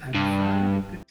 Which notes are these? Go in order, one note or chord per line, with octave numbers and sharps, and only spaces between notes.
G2